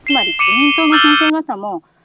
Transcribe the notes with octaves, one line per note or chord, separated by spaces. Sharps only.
C7 E7 G7
D6 C#7 D#7 E7 F#7
D#7
E6 F6 G6 A6 F#7 G7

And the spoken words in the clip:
つまり自民党の先生方も